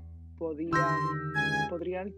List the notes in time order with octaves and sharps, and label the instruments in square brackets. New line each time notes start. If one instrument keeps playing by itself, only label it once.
[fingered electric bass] D3 D#3 [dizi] C6 [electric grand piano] E6 G6 A#6
[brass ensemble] C#2 G#5 [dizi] G#6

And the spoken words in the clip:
podían, podrían